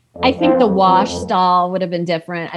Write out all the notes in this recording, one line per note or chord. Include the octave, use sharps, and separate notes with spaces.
F2
F3 C4
F2
F3 C4
F2